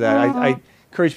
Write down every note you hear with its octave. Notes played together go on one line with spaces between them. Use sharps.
C#4
B3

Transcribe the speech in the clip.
that. I, I encourage